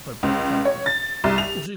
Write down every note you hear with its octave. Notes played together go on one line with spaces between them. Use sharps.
C#2
C#5
A6
C2
F7